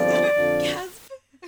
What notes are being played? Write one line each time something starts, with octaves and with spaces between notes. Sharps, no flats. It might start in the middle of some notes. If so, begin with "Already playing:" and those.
Already playing: G1 F2 D3 F3 D5
F2 D3 F3